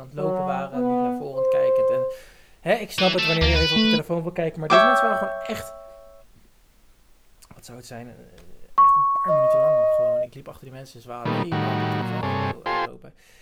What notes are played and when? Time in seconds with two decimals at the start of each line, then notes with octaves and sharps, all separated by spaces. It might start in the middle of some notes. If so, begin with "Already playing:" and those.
0.18 F#3
0.74 B3
1.35 C5
2.99 E3
3.19 A3 A4
3.42 D2 A#3
3.55 B4
3.76 A3
4.70 C#5 E5 G5 D6
8.78 C#6
9.28 D#5
11.25 A#2 D#3 G3 A3 B3
11.52 A2 D#3 G3 F#4
12.02 A#2 F#3
12.23 G2 C3 G#4 A4 C#5
12.66 F4 G4 A4 C5 G#5 C6